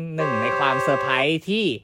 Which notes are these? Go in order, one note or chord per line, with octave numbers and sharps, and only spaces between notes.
G4 C5 C#5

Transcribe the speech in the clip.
หนึ่งในความเซอร์ไพรส์ที่